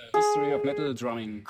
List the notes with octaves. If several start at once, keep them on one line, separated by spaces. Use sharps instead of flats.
G#4